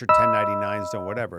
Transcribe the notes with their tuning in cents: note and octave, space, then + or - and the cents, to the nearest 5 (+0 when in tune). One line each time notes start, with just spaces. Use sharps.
D#5 +0 B5 -10 E6 +0